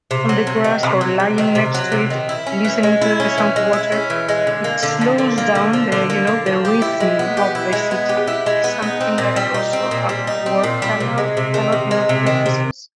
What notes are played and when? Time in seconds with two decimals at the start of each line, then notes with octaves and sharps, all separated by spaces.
0.11 C3
0.29 F#3
0.47 C3
0.64 D#3
0.83 C3
1.01 F#3
1.20 C3
1.38 D#3
1.55 C3
1.75 F#3
1.92 C3
2.10 D#3
2.29 E4
2.46 C#4
2.64 E3
2.83 G#3
3.01 E4
3.20 C#4
3.38 E3
3.56 G#3
3.73 E4
3.92 C#4
4.10 E3
4.29 G#3
4.47 D3
4.64 A#3
4.83 D3
5.01 F3
5.18 D3
5.38 A#3
5.55 D3
5.73 F3
5.92 D3
6.10 A#3
6.27 D3
6.46 F3
6.65 G4
6.82 E4
7.00 G#3
7.19 B3
7.37 G4
7.55 E4
7.73 G#3
7.91 B3
8.09 G4
8.27 E4
8.46 G#3
8.64 B3
8.82 D#4
9.00 C4
9.18 A#2
9.36 G3
9.54 D#4
9.73 C4
9.91 A#2
10.09 G3
10.27 D#4
10.46 C4
10.63 A#2
10.82 G3
11.00 C3
11.18 G#3
11.37 C3
11.54 D#3
11.72 C3
11.91 G#3
12.09 C3
12.26 D#3
12.46 C3